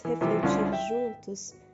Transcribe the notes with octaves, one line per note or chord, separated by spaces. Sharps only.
E3
C3 E3 F3 G3 C4
C2 D3 C#4 D4 F4 C6
E5 G5